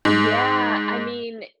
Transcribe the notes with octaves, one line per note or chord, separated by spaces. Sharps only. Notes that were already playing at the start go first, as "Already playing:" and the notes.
G#2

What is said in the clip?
Yeah, I mean,